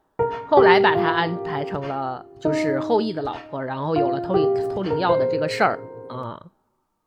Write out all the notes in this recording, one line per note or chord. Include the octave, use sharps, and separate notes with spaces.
A#4
G4
F4
D#4
F4
G4
A#4
C5